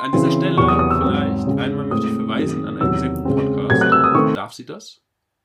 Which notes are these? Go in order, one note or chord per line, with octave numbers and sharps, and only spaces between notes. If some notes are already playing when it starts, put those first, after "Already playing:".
Already playing: C6
C#3 E3 C4
E2 C3 F#3 C#6
D#6
D#6
E6
G#2 F#3 C4
C#3 G#3 C4
A2 G#3 C4 D#6
F#2 D#3 G#3 C4
E2 C3 D#3 F#3 E6
C#3 G#3 C4
C3 F#3 A3 C4 G#6
F#6
E6
D#6
D#3 A3 C4 C#6